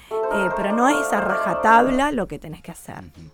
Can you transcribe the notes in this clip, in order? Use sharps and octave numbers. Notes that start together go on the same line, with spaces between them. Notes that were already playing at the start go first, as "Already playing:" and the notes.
A3 A4
C5
D#4 A#4
A3 C5
D#4 D5
A3 F5
D#4
C5
A3 D5
D#4
D4